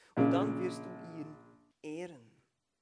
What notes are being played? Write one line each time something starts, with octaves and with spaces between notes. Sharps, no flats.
A#1 A#2 C#3